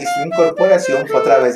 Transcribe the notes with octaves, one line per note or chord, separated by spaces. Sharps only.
F5
E5
D5
C5
A4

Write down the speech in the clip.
y su incorporación fue a través